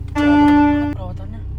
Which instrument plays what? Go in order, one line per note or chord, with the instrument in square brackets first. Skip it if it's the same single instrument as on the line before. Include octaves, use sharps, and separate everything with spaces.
[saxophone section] D4